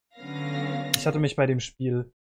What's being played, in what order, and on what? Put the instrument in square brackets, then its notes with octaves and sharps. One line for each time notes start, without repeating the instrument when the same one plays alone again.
[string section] D3 F#3 B3 C#4 F5 A#6